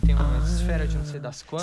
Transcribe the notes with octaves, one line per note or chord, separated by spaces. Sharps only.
A1